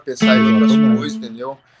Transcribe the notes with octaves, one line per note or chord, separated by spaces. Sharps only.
A3